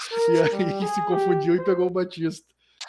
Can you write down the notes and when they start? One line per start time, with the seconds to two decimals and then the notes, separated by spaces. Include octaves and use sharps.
0.12 A#4
0.52 G3
0.82 G#4
1.11 G4
1.58 C5